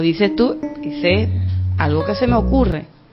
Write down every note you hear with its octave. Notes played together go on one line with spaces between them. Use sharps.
D#4
D4
F#2
C#5
B1